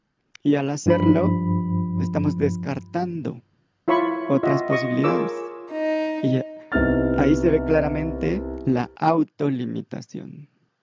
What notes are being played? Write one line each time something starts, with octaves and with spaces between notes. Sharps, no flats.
G2 F3 B5
E4 F4 C#5 B5 C#6
F4 F#4 D#5 E5
D#5 C#6
F4 G#4 A#4 C#5 D6 E6
D#4
C2 B3 C4 D#4 F6 A6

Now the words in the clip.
Y al hacerlo, estamos descartando otras posibilidades. Y ahí se ve claramente la autolimitación,